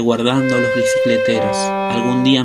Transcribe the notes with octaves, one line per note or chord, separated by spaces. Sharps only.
C5
G3